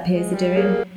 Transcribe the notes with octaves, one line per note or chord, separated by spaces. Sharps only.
G#3
G3
A#3 G#4